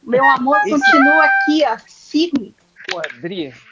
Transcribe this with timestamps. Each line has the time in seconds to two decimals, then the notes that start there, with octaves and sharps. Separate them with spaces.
0.22 A#5
0.53 G#5
0.83 G5
0.93 E5
1.02 G5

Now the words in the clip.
Meu amor Esse- continua aqui, ó, firme. Pô, Adri,